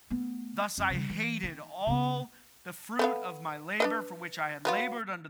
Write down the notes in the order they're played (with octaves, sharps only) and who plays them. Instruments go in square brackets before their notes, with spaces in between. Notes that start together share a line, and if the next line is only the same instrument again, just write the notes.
[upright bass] A3 B3
F2
C#3 G3
E3
D#3
C#3 B3
[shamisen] A3 B3 F5
D4 B4 D#5
F#3 B3 F4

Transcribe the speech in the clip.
Thus I hated all the fruit of my labor for which I had labored under